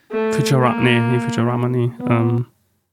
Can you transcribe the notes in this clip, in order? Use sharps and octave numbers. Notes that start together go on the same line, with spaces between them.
A3
A#3
B3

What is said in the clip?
Futurama, nee, nee, Futurama, nee. Ähm,